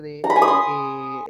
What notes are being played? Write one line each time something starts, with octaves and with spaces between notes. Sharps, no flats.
A#5
B5
G#5
D#6
C6